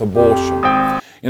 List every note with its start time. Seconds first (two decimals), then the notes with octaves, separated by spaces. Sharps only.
0.15 F2 G4
0.63 G#1 C4 G5 D#6